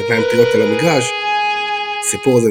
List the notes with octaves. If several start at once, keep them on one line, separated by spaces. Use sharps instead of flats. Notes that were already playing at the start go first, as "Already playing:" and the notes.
Already playing: A#4
B4
G#4
G#5